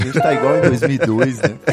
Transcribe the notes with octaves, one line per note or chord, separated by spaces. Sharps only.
F5
A4
C5